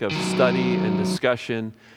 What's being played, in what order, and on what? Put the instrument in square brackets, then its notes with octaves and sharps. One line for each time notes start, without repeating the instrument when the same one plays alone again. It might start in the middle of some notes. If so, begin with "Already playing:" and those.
[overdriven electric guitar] D#3 F#3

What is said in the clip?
of study and discussion,